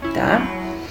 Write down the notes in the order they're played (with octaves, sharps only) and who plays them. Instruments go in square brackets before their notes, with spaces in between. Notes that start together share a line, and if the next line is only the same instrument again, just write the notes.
[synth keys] C#4 E4
[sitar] F#2 F#3